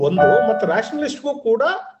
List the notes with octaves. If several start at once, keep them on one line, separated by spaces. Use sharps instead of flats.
D5 F#5 F#6